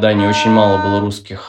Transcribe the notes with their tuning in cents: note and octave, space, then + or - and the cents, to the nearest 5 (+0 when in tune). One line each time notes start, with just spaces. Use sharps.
D#4 -40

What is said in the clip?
Дании очень мало было русских,